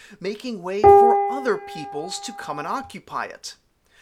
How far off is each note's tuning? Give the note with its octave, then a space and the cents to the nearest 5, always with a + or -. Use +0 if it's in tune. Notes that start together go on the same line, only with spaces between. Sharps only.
G4 +40